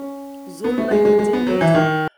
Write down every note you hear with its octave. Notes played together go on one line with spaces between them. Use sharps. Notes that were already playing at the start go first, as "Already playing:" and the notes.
Already playing: C#4
B3
A3
G#3
G#3
G#3
B3
F#3
E3
D#3